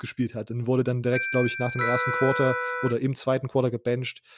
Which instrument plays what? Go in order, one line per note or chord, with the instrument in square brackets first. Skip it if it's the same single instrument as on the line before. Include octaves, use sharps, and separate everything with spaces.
[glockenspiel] G6 D7
[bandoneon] B4 [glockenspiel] E6 B6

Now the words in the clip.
gespielt hat. Und wurde dann direkt, glaube ich, nach dem ersten Quarter oder im zweiten Quarter gebencht.